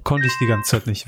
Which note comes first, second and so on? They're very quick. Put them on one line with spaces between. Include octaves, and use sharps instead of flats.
A#6 G6 E7 C6